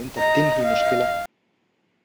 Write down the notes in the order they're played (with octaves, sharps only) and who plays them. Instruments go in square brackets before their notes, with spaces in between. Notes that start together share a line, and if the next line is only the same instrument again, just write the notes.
[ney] D#5 [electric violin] A#5
[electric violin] F5